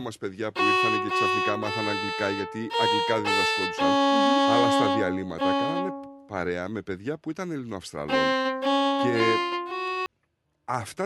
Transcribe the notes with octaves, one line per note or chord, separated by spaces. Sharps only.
F#4
F#4
A4
A#4
A4
C#4
C#4
C4
C#4
F4
F#4